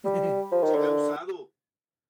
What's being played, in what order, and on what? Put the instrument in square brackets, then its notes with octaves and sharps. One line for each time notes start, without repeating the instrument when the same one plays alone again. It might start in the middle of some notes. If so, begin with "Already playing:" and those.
[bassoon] G3
F3
D#3
D3